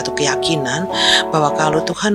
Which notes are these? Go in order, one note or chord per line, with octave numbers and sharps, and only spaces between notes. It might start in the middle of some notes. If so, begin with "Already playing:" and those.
Already playing: B2 A3 F#4 A4
B2 A3 F#4 A4
F#3 A3 E4
F#3 A3 E4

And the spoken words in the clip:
satu keyakinan bahwa kalau Tuhan